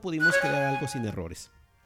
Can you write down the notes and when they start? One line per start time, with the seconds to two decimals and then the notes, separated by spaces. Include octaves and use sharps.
0.20 F#6
0.31 C#5
0.42 G#5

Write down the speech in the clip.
pudimos crear algo sin errores.